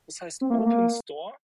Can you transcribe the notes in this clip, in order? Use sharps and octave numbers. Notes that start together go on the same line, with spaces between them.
C4
A#3
A3
A#3